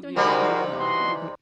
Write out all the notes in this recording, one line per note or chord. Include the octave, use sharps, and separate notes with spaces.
C3 G3 D#4 F#4 G#4 A#4 C5
E3 F#4 D#5 C6